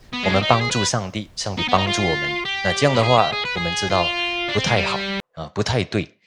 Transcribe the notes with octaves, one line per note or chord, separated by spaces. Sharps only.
B3
G#3
D4
C4
D#4
G4
G#4
B4
D#4
B3
D#4
F4
G4
B4
G#4
G4
G#4
B4
G#4
F4
D4
C4
G#3
G3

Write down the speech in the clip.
我们帮助上帝，上帝帮助我们。那这样的话，我们知道不太好啊，不太对，